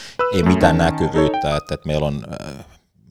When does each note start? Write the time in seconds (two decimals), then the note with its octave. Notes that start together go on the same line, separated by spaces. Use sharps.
0.19 B4 E6
0.43 F#2 A3
0.61 D#3 C#4 A5
1.14 D#4 A4 C#5
1.34 G5
1.52 D#6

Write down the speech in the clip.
ei mitään näkyvyyttä, että, että meillä on äh,